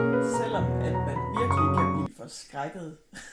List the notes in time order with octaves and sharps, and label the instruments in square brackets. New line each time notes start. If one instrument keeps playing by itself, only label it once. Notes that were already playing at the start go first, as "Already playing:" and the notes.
Already playing: [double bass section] B2 A#3 C#4 [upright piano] G#4 A#4
[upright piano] B4
A#5
[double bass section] E2 B2 F#3 [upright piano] A#5
[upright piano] A#5
B5
[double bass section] F#2 C#3 F#3 C#4 [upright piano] C#6
[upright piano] C#6
D#6
C#6